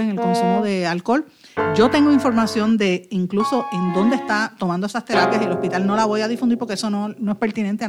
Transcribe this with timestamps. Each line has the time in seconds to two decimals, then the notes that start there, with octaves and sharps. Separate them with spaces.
0.18 A#3
1.57 G1 A3 A4 C6 F6
3.40 G#5 C#6
3.90 C#4 F4
5.13 C3 F#3 G#3 F4 F#4 G#4